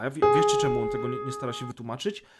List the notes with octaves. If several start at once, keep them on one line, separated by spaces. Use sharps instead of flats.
G#4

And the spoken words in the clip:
A wiecie, czemu on tego nie, nie stara się wytłumaczyć?